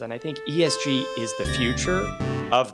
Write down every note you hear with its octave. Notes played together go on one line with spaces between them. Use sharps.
A4
C5
D2 C3 D5 G#6 A#6
F#1 E5 D6
G2 C3 A3 F#4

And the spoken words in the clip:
And I think ESG is the future of